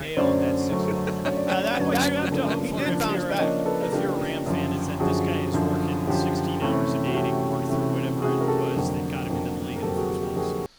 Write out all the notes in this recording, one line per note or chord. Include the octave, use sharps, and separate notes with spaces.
F#2 D3 F#3 A3 C#4 C5 D5
F#2 D3 F#3 A3 C#4
F#2 D3 F#3 A3 C#4 C#5
D5
C#5
D5
F#2 D3 F#3 A3 C#4 B4 C#5
C#3 F3 A#3 D4 A4 B4
C#3 F3 A#3 D4
C#3 F3 A#3 D4 C#5 D#5
A4 B4
A#4
C#3 F3 A#3 D4 G4 A4
F#2 D3 F3
F#2 D3 F3 F#4 G#4
F#2 D3 F3
F#2 D3 F3 G4
C3 E3 A3 C#4
F#4
C3 E3 A3 C#4 G4
C3 E3 A3 C#4
C3 E3 A3 C#4 F#4 G#4
A#4
G4 A4
F2 D3 F#3 A#3
F2 D3 F#3 A#3
A#4
F2 D3 F#3 A#3 G4 A4
F#4 G#4
G4
G4
F2 D3 F#3 A#3 F#4 G#4